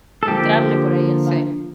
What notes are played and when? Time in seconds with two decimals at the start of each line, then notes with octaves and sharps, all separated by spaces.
0.23 A4
0.27 D3 F3 A#3 G4